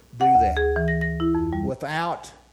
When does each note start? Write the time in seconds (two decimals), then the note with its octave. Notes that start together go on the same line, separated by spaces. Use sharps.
0.21 F#5
0.35 D2
0.57 G#4
0.76 E3
0.88 A#6
1.01 A#6
1.20 E4
1.35 F2
1.53 G3